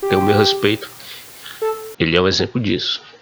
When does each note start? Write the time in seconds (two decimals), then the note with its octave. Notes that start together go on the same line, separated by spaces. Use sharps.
0.02 G4
1.62 A4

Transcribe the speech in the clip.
Tem o meu respeito. Ele é um exemplo disso.